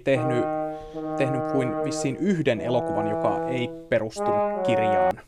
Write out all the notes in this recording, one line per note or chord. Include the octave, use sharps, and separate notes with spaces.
D#3
D#3
E3
G#3
F#3